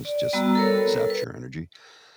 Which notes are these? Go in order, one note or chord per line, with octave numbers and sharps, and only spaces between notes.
D5
G3 B3 F#4 A#5 E6
A4 A#4 C#5
B4